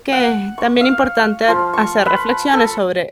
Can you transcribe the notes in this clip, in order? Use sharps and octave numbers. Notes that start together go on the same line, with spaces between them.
F#5
C#6
F5
F3
C#6
B4
A4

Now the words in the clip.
que es también importante hacer reflexiones sobre